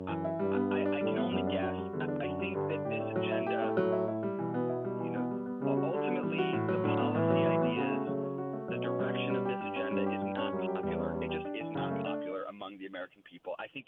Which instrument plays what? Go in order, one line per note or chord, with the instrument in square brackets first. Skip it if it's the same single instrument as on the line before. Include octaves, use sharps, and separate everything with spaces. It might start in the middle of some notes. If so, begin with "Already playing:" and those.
Already playing: [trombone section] F#2
[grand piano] E3
E4
[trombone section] G2 [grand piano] G3
[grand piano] B3
G3
D4
[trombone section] A2 [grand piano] G3
[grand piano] B3
[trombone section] F#2 [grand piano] G3
[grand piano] D4
F#4
G3
[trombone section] E2 [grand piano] D3
[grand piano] D4
[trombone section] F#2 [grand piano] F#4
[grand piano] G3
[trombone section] G2 [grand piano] D3
[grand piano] D4
[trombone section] A2 [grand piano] G4
[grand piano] A3
F#3
E4
[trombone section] A2 [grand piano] G4
[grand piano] A3
F#3
E4
E4
G3
[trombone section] B2 [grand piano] E3
[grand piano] B3
E4
G3
E3
B3
G3
B3
[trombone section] C#3 [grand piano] G3
[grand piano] F#4
[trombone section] D3 [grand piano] G3
[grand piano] B3
[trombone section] E3 [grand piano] G3
[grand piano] F#4
A2
F#3
[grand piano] A2 [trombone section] D3
[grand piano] B3
[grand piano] A2 [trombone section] E3
[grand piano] F#3
A2
B3
[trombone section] C#3 [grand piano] F#4
[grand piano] A3
[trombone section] C#3 [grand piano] F#3
[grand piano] C#4
F#4
A3
[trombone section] B2 [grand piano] F#3
[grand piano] C#4
G3
C#4
G3
G4
[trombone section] G2 [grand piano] G3
[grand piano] C#4
[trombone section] G2 [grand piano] G3
[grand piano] G4
G3
C#4
[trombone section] F#2 [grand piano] G3
[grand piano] G4
[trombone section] E2 [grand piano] G3
[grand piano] C#4
G3
G4
D4
E3
[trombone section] F#2 [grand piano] C#3
[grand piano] A3
D4